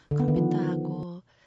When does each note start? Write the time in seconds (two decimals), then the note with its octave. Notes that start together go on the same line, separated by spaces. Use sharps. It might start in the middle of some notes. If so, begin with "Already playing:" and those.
0.11 D3
0.20 B3
0.28 D#3
0.36 F3